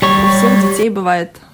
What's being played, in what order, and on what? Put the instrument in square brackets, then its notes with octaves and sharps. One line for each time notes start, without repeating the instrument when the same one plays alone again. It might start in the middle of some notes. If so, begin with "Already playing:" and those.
[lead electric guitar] G3 C#5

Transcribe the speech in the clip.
у всех детей бывает